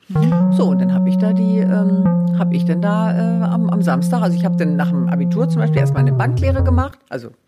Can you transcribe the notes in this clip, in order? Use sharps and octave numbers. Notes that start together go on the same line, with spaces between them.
D#3
E3
F3
F#3
F3
E3
D#3
C#3
C#3
C3
B2
F2
F2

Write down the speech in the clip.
Mhm. So und dann habe ich da die, ähm, habe ich dann da äh, am, am Samstag, also ich habe dann nach dem Abitur zum Beispiel erstmal eine Banklehre gemacht, also